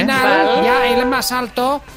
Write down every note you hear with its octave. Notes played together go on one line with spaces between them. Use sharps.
B4 G5